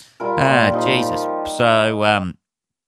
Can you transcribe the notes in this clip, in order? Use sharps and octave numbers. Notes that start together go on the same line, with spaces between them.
G3 F4 A#4
A#2
F3 D#4 G4